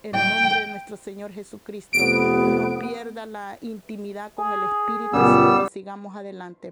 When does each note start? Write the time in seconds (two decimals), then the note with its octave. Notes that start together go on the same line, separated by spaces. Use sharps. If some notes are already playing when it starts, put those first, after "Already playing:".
0.15 G5
1.93 F1 B3 D7
4.38 G#4
5.13 C#2 F#2 A#2 G3 B3 E6